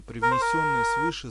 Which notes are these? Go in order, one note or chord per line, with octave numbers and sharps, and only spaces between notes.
A#4
C5
A#4